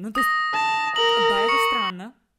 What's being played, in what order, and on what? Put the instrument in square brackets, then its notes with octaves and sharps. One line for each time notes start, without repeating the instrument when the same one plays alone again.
[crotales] D#6 A#6
[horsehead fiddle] A5
[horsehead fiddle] A#4 [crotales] F#7
[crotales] C#6 C#7